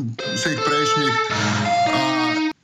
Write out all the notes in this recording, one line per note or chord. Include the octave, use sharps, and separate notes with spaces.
C5
A4
B1 G#2
F5
D#4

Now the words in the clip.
vseh prejšnjih, uh,